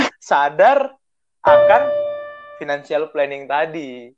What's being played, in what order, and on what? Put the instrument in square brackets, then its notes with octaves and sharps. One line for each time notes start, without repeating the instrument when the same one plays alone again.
[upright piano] D5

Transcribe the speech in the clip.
sadar akan financial planning tadi.